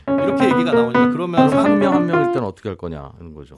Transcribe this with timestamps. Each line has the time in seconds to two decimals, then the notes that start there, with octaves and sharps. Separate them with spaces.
0.08 C#4
0.18 C#4
0.29 C#4
0.40 C4
0.51 B3
0.72 A#3
0.94 B3
1.37 C4
1.52 C#4
1.66 D4
1.81 C#4
1.92 D4
2.13 F4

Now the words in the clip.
이렇게 얘기가 나오니까 그러면 그럼 한 명 한 명일 때는 어떻게 할 거냐 하는 거죠.